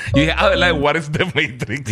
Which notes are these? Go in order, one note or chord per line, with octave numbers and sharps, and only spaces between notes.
C2 C#5
C#5
A#2 F3 C4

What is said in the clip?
Y dije, ah, ¿verdad? What is the Matrix?